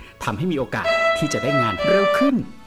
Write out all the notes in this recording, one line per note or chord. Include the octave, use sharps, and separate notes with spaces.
E5
E5
D5